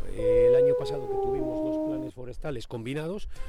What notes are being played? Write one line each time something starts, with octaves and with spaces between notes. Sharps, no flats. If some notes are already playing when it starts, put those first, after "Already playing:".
B4
G#4
G4
D#4